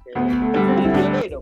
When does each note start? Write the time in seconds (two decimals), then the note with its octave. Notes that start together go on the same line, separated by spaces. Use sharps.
0.15 D2 B3
0.42 A3
0.55 D3 G3
0.68 C4
0.85 E4
0.94 D2 D4